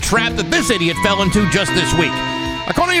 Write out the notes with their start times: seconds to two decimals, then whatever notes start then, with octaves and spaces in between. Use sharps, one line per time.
0.17 E3 A#3
0.57 C#6
0.96 F#2 B5
1.34 A#1 A#2 D#4
1.68 C3 E4 A#5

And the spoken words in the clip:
trap that this idiot fell into just this week. According